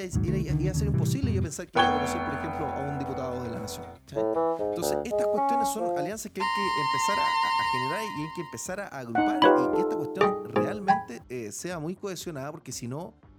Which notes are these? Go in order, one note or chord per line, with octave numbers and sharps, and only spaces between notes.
A#1 D#2 G#2 F#3
C2 D#3 A3
C2 D3 D#3
D#2 C#3
A2 C3 E3 G3
F2 G#2 B2 G3
F1 B3 G5 C#6 G#6 G7
A2
E3
G#2
D2
G#3
C#4
F3
A#5 C6
D#4 F#5
D#4 F4 G4 B4 C#5 B5
A4
G3 G#4 D#5 D6
G#2 G#4
G5 G#5 B5